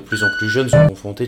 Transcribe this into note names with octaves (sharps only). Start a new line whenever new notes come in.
F#6
C3 D#3 G3 D5